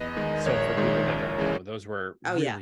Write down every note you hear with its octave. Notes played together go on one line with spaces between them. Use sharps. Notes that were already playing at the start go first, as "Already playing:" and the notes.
Already playing: E2 B4 D#5
D#3 G#3
A#1 A#4 C#5
G#2 D#3 G#3
C#2
C#3 E3 G#3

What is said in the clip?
so for people that don't know those were Oh, really yeah.